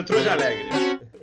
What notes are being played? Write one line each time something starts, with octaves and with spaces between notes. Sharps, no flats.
C3 G4
A4
C4 C#4 F#4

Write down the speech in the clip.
Entrou de alegre.